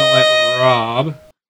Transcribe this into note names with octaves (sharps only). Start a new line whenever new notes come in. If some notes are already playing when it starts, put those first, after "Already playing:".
Already playing: D#5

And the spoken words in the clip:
to let Rob.